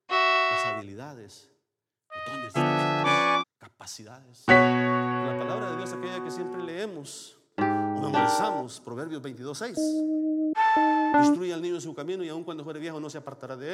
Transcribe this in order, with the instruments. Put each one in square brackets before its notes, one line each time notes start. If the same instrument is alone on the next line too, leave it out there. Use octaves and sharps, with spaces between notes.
[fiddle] F#4 E5
[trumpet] D#5
[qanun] D3 F3 B3 [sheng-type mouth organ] D4 G#5 [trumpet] E5
[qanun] C#4 [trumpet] B4 [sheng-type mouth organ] D5 G#5 C#6 [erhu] D6
[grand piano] B2 F#4 C#5 B6
[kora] G#2 G4
D4 G4 A#4
[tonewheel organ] D#4
[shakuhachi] A5
[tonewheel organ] D#4
[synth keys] D4